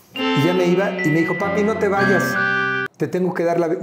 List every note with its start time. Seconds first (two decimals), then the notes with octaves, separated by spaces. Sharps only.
0.16 C4 A4 F7
0.56 F#3
0.99 B6
1.37 F#2 F3
1.97 C3 G3 A#3 D6 G6 G#6
2.36 G4 F#6 G6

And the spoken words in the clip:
Y ya me iba y me dijo, papi, no te vayas. Te tengo que dar la...